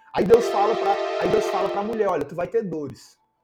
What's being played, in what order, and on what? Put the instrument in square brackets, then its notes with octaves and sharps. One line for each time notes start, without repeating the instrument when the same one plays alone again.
[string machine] F4 G4 A4 D#5 E5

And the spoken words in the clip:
Aí Deus fala para, aí Deus fala para a mulher, olha, tu vai ter dores.